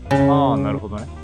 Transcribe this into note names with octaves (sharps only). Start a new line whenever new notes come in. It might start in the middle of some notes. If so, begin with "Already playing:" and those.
C#3